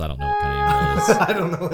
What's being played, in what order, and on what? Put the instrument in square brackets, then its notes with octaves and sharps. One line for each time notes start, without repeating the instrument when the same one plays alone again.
[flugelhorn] G#4 [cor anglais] G#5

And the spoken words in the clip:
I don't know what kind of animal it is. I don't know.